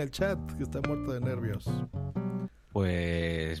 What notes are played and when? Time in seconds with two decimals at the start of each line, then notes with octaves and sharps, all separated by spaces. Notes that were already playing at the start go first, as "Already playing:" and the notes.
0.19 D#2
0.82 A#1 D3 D4
1.22 G#2 B2 F#3
1.66 A#2 C#3 F3 B3
1.93 F#2 C#3
2.15 B2 F#3 G3